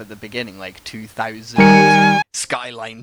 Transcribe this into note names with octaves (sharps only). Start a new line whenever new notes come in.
D#3 G3 A#4 G#5 C#7